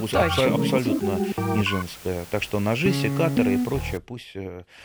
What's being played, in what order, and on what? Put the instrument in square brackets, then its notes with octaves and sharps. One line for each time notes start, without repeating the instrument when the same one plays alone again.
[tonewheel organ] F2 G5 C#6 D6 F6
C3 E3 G#3 A3 C#4 A#4
C4 C#4 D#4 E4
G3 G#3 F#4 G4
G#2 F#3 E4 A#4 G5 D6
C6 C#6 F#6
[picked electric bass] C#3
B3
D#1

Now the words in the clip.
ну, абсолютно не женское. Так что ножи, секаторы и прочее пусть э,